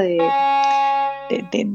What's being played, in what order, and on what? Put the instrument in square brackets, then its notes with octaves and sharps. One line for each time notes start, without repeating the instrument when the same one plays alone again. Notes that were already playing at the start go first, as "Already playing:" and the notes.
[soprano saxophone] C#4